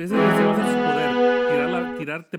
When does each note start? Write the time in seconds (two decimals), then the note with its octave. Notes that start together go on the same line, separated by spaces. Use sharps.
0.13 E3 F#3 G#3 C4 G#4
0.58 B3 G#4